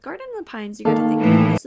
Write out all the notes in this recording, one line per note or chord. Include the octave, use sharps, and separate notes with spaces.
D#3 A#3 A4 F5
A2 E3